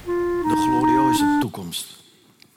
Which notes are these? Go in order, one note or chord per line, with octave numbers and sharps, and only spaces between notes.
F4
D#4
D#4
D4